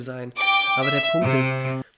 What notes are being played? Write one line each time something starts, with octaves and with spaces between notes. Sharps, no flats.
G5 D6
E5
C3